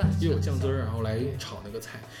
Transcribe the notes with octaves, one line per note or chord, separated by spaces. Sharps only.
F#2 D#3 G3